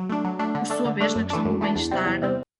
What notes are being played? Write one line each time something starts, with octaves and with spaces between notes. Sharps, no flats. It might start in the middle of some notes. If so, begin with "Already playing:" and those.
Already playing: F#3
A3 D4
F#3
A3 D4
D3
A3 D4 A4
D3
A3 D4 A4
F#2
E3 A3 D4
F#2
E3 A3 D4
E2
C3 G3 C4
E2
C3 G3 C4